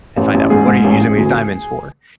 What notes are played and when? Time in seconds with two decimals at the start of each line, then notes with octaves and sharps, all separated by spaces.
0.17 A1
0.34 A1
0.50 G#2 G#4
0.67 G#2
0.84 A1
1.01 A1
1.17 D2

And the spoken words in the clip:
and find out what are you using these diamonds for?